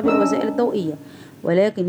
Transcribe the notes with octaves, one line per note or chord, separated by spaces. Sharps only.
C#4 D4 A#4 D#5 E6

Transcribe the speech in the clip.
بالوسائل الضوئية ولكن